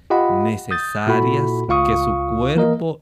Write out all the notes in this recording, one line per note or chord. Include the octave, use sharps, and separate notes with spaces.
F4 G4 D#5 F#5 B5
D#6 G6 A6
A#2 E4 F#4 A4 B5
C#2 F4 F5 C#6 D#6
E3 A#3 A#4 D#5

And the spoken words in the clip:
necesarias, que su cuerpo